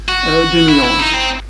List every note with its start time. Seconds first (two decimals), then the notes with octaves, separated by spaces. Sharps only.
0.09 F#4
0.69 E4
0.84 E4
0.99 D#4
1.14 C4